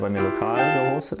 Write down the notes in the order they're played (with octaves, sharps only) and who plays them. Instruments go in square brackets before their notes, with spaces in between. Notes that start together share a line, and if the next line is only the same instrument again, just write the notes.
[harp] E4 F4 G4
[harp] D#4 G5 [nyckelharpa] F5 A5